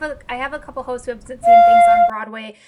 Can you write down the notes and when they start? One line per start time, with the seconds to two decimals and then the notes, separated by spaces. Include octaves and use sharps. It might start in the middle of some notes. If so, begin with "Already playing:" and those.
1.44 F5